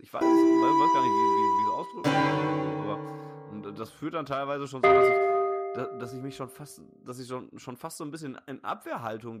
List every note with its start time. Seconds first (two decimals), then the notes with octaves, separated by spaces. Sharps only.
0.21 E4 G4 B5
2.04 D3 D#3 C#4 B4 G5
4.83 G4 D#5 F5 D#6 C7